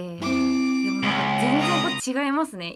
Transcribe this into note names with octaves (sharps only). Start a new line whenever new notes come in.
C4 E4 D6
C#2
A#5 D#6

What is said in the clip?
うん。いやもうなんか全然こう違いますね。